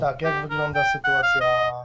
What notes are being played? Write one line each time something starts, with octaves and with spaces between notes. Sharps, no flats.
G4
A#4
G5
F#5
F5
D#5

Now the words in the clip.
Tak, jak wygląda sytuacja